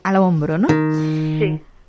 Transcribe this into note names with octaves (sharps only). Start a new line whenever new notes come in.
D#3